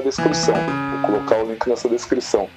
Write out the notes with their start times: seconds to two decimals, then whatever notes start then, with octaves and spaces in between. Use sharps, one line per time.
0.18 E3
0.32 E3
0.43 E3
0.55 E3
0.68 C#3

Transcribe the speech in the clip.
descrição. Vou colocar o link nessa descrição.